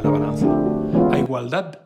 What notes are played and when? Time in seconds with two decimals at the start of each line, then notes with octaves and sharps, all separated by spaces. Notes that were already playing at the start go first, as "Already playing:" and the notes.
0.04 D3 A3 D4 G#4 A#4
0.41 F3 A3 C4 D4 E4 G4
0.66 F#4
0.93 E3 G#3 B3 C#4 E4 F4